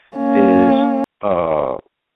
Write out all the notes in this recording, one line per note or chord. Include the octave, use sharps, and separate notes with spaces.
A#3 C#4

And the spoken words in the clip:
is uh